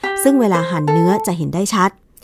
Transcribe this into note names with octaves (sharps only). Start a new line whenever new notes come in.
G4
C5
A4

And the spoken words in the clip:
ซึ่งเวลาหั่นเนื้อจะเห็นได้ชัด